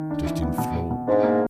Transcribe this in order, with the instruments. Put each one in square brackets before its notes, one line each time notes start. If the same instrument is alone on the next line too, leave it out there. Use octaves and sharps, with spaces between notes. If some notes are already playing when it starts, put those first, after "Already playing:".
Already playing: [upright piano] D#3
D4
E3
B3
B2
B2
B2
[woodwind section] G#2 [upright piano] D4
[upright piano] A#3